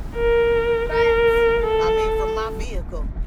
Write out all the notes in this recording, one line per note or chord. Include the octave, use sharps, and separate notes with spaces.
A#4
A#4
A4